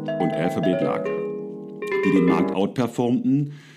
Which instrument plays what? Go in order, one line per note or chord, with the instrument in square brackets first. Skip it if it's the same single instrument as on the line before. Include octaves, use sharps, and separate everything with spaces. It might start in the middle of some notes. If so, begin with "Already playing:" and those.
Already playing: [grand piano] D#3 G#3 B3 D#4
[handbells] E5
G5
E5
G5
E5
C#5
[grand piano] E3 G3 A#3 C#4 [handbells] B4
[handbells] G#4
G#4
G#4
G4
G#4
A#4
[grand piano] G3 C#4 E4 [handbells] G4